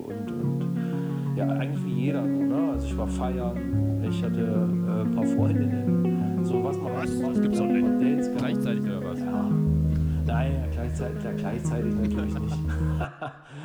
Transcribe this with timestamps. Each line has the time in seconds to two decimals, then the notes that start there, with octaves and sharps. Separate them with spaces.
0.10 A#3
0.27 F3
0.43 C#3
0.60 F3
0.76 A#3
0.93 C#3
1.09 C#3
1.26 C#3
1.42 C#4
1.59 C#3
1.75 F#3
1.92 C#3
2.08 C#4
2.24 C#4
2.41 C#4
2.58 C#4
2.74 C#2
2.91 F#3
3.07 F#3
3.23 F#3
3.40 F3
3.56 C#4
3.73 G#2
3.90 G#2
4.06 F3
4.22 A#3
4.39 A#3
4.55 F3
4.73 F3
4.88 F3
5.05 A#3
5.22 C#4
5.38 G#2
5.55 B3
5.71 B3
5.87 F3
6.05 F#4
6.21 G#2
6.37 F3
6.53 F#4
6.71 F#4
6.87 B3
7.03 B3
7.20 B3
7.36 G#3
7.53 F4
7.70 B3
7.86 G#3
8.02 B3
8.18 B3
8.35 C#3
8.52 G#3
8.68 G#3
8.84 G#3
9.01 B3
9.18 B3
9.34 G#3
9.51 D#3
9.67 D#2
9.83 D#2
10.00 D#2
10.17 D#2
10.33 D#3
10.50 D#2
10.66 D#2
10.83 D#2
10.99 G#3
11.16 G#3
11.32 D#2
11.49 D#2
11.65 D#3
11.82 G#3
11.98 D#2
12.14 D#3
12.32 D#3
12.47 D#3
12.65 D#2
12.80 D#3